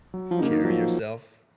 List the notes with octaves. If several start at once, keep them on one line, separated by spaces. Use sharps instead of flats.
F#3
F3
C#3 A#3 D#4
D#3
D#3
F3 F#3